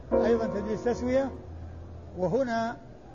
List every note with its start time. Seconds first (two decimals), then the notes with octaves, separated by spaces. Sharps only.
0.11 A#3 E4 F#4 A#4 C5 C#5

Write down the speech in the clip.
أيضا تدليس تسوية وهنا